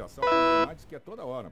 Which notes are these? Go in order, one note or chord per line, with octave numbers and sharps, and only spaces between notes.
E4 B4 E5